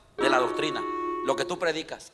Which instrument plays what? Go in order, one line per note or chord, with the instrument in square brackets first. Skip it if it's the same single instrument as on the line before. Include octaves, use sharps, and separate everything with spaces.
[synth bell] D#4 F4 G#4 [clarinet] F#4